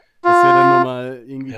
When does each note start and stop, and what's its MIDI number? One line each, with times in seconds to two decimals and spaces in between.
0.25 0.82 65